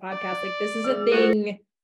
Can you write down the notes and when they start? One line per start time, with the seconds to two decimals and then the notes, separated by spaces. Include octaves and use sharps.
0.11 D5
0.84 G#3 G#4
1.12 F4 F#4 A#4 C5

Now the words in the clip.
podcast. Like this is a thing